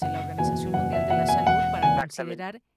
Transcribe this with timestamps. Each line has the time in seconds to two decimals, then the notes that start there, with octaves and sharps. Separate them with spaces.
0.02 F#1 F#5
0.38 E2 B2 A#3 G#5
0.74 F#1 F#5
0.93 E5
1.10 E2 B2 A#3 F#5
1.28 G#5
1.46 E1 F#5
1.82 C#3 E3 A#3 G#5